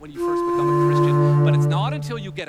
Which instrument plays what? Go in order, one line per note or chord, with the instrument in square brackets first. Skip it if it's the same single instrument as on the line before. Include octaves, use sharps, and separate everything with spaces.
[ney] F4
[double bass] D3